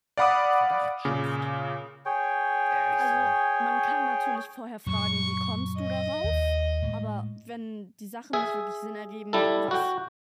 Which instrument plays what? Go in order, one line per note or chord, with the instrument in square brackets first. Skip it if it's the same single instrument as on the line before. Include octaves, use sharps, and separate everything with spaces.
[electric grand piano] D5 F5 F#5 B5 D6 D#6
A#2 C#3
[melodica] G#4 C#5 G5
[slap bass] F#2 A#2 F#3 [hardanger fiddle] C#6
[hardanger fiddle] D#5
[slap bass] D#2
A2 G#3
[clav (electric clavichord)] G#4 E5
G3 E4 A4
F#4 G5